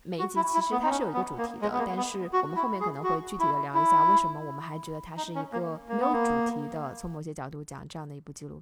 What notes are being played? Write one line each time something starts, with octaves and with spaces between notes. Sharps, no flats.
F#4
E4
E4
B3
D#4
C#4
B3
A#3
G#3
B3
A#3
B3
F#4
E4
G#4
F#4
E4
E4
D#4
C#4
A#3
A#3
B3
A#3